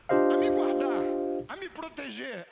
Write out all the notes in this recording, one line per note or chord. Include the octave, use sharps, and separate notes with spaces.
D4 F4 G4 C5 D#5 F5